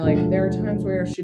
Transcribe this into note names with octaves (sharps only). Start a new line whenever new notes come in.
E1 D2 D3 F3 A3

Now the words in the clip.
like there are times where she